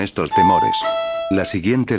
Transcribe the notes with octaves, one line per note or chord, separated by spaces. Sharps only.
A5
E5